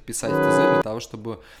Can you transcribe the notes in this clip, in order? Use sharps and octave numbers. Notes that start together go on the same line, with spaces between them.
D#3 F#3 C#4 G#4 B4